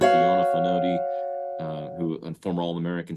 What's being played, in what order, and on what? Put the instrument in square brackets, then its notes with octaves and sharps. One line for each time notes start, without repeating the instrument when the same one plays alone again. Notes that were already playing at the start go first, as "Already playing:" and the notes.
[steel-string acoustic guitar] F#4 C#5 F5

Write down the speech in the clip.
Fiona Fonoti, uh, who a former All American